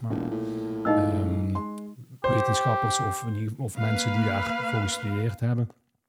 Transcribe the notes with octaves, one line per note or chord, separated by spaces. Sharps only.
E1 B1 A#2
A2
A#1 G#3 D#4 D#5 F5 E6
G#3 C6
G4 C5
A#3 B4 F5